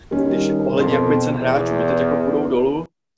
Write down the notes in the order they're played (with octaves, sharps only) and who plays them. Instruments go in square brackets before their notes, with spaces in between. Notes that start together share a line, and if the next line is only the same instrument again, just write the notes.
[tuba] D#3 [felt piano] G3 C#4
[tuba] F2 [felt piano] B2 A#4 C6
[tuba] E2
[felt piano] B4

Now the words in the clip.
když ohledně jakoby cen hráčů, že teď jako půjdou dolů